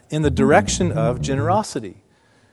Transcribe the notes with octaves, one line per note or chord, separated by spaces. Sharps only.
E2
A3
G2
A#1
G#2
D#3
D1
D2
A2